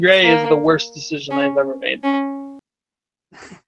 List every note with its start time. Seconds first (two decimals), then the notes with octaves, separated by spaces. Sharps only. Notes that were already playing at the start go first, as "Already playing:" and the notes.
0.24 A#3
1.31 C#4
2.04 C#4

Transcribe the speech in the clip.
Grey is the worst decision I've ever made.